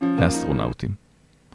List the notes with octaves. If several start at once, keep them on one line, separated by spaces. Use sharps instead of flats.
F3 C#4
A#3
D#4
C#3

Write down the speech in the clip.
לאסטרונאוטים.